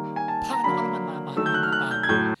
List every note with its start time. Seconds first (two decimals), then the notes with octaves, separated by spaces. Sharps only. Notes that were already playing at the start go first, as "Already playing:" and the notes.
Already playing: D#3 G3 A#3
0.16 G#5
0.28 A5
0.53 A#5
0.64 D3 F#3 A#3 B5
1.36 D#3 F#3 A3 E6
1.46 G6
1.54 F#6
1.63 F6
1.72 F#6
1.91 G6
2.03 G#6
2.09 A2 F#3 A3 G6